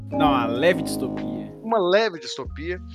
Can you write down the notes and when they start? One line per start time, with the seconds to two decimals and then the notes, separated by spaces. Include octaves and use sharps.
0.11 B1 C#4 D5 G#5
0.69 G#1